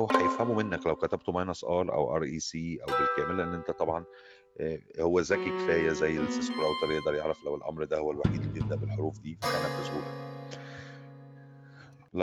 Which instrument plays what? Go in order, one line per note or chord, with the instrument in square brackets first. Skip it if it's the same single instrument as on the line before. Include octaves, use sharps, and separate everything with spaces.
[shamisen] C4 C5
[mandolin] G4 B4 E6
[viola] F#3
A#3 B3
C6
[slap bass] G#2 D3 F3 G#3
G#2
[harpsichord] C#3 A#3 B3 C#4 G#4 C5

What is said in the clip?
وهيفهمه منك لو كتبته minus r أو r e c أو بالكامل لأن أنت طبعا هو ذكي كفاية زي ال Cisco router يقدر يعرف لو الأمر ده هو الوحيد اللي بيبدأ بالحروف دي فهينفذه لك. ل